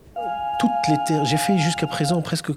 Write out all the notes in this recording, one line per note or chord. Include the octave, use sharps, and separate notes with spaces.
F5 G#5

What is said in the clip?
toutes les terres j'ai fait jusqu'à présent presque